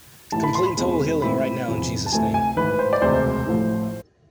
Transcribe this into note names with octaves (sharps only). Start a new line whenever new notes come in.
A1 A2 E3 A5
B5
C6
B5
E2 B2 G#3 C4
G#2 E3 A3 C4 B5
E2 C3 F3
A5
D2 C3 E3 A3 G#5
G#5
A1 G#2 E3 B4
C5
D5
E1 D2 C3 G#3 C5
A1 A2 F3 A3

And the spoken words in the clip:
Complete and total healing right now in Jesus' name.